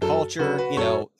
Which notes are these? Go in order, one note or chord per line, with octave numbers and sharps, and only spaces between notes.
F#2 A4
C#3 F#3 F#4 B4
F#4 B4
F#2 A4 C#5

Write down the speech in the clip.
culture, you know.